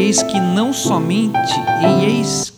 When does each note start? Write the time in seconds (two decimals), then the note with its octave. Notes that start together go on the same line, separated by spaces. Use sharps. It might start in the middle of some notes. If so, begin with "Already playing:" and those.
Already playing: A2 A3 C4 A4
0.18 E5
0.34 G5
0.84 C3 E3 A3
1.34 G5
1.51 A5
1.67 G5
1.84 D3 G3 C4 E5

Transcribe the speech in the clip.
eis que não somente, e eis